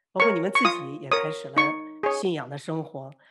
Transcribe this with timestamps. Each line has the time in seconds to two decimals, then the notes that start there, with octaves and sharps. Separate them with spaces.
0.20 A#4 C#5 C#6
0.55 C#6
0.65 F4 D#6
1.11 A#4 C#5 D#6
1.56 D#4 C#6
2.03 G#4 C#5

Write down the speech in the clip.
包括你们自己也开始了信仰的生活，